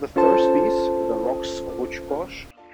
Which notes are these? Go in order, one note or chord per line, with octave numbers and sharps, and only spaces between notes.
C#4 F4 A4 C5 A5